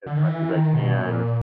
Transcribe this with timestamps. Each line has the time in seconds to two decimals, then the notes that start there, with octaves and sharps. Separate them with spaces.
0.06 D3
0.16 D#3
0.25 E3
0.49 D#3
0.73 B2
0.98 A#2